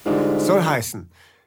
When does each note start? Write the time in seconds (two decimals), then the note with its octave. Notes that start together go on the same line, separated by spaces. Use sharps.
0.06 G#2 D3 G3 D4 F4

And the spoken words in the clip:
Soll heißen,